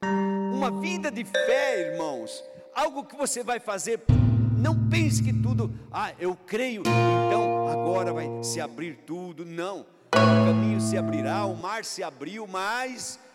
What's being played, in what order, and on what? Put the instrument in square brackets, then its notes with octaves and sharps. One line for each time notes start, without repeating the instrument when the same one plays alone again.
[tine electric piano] G3 A#5
[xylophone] C5 D5
[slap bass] D2 A2 C3 B3
[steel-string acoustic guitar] A#2 F4
[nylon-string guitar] A2 E5 G#5 [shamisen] B4 C#5